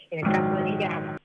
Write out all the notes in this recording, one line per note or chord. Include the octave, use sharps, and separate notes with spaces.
A#1 G#2 D#3 F#3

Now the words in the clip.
en el caso de ella,